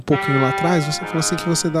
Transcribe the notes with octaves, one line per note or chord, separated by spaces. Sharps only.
G3
F4
G#2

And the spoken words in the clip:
pouquinho lá atrás, você falou assim que você dá